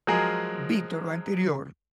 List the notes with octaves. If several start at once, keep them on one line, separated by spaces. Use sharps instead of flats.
F3 F#3 G#3 G#4 A#4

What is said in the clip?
Visto lo anterior,